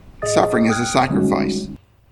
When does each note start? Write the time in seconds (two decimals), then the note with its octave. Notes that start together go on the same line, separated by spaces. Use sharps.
0.22 A2 G#4 D#5 D#6 A6
0.69 G5 D#6 F6 F#6 G#6
1.09 D3 G3 G#3 C#4 D#4 F#4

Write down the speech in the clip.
Suffering is a sacrifice,